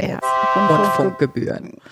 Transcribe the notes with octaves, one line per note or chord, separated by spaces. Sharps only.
G4 C5 E5